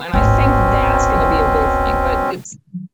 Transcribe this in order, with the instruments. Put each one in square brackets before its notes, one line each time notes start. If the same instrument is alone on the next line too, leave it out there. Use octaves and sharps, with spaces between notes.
[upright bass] D1 G#1 [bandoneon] B2 C4 C#4